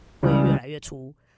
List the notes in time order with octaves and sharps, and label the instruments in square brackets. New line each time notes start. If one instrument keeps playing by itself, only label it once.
[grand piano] C#2 C#3 E3 G3